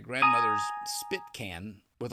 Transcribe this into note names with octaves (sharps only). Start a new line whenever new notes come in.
G#5 A#5 D#6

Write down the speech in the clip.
grandmother's spit can with